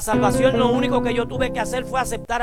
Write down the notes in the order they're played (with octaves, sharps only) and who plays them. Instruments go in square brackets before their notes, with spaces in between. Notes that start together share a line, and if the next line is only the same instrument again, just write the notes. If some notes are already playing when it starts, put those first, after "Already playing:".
[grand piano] C#2 B2 B3
C4
A#3
B3
C2 C3 E3 C4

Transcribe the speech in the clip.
salvación lo único que yo tuve que hacer fue aceptar